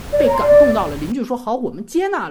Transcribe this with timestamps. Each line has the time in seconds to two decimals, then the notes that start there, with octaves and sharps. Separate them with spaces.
0.11 D5
0.19 C#5
0.27 A#5
0.34 C6
0.42 D5